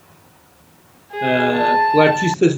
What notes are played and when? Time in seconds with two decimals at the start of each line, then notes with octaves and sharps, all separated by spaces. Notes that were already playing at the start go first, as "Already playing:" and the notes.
1.11 G#4
1.53 A5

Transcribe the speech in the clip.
Ah, o Artistas